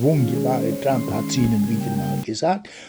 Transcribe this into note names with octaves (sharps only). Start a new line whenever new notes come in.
G4
D#3 G#3 C#4 F4
G#4
C5
C#5
D#3 G#3 C#4 C6
C6
G#5
C#3 G3 A#3 G#5
G5
G5